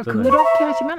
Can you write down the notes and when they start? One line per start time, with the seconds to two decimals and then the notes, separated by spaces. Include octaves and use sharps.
0.23 C5
0.30 C#6
0.37 A#5
0.44 E5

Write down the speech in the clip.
있었잖아요. 그렇게 하시면